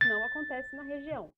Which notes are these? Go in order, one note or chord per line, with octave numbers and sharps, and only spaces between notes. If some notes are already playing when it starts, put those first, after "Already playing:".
A6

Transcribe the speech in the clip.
não acontece na região.